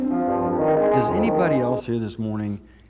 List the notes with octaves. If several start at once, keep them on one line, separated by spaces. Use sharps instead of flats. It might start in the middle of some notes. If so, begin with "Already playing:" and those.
Already playing: C4 D4
F3
G2
F2
D#3
G#3
G#3
F2
D#3
G#3
G#3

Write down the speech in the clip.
Does anybody else here this morning